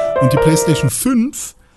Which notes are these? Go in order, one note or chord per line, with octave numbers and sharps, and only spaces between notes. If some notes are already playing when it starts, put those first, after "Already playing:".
Already playing: D5 E5
C5
A#4